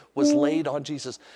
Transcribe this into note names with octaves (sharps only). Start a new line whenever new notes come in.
D4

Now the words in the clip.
was laid on Jesus.